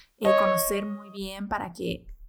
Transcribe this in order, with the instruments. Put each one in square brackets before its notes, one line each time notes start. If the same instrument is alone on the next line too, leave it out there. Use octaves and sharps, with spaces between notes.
[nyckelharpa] C#5 [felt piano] D#5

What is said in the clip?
eh, conocer muy bien para que